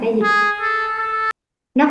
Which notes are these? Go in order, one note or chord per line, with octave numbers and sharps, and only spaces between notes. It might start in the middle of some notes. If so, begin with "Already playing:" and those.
G#4
A4
A4